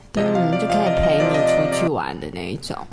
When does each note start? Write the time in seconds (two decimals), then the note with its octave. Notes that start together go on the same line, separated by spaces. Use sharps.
0.17 C3 F3 D#5
0.35 F5
0.53 D5
0.69 C3 F3 F5
0.87 D#5
1.03 D#5
1.20 C3 F3 D5
1.34 D#5
1.48 D5
1.72 C3 D5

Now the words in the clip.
对，嗯，就可以陪你出去玩的那一种。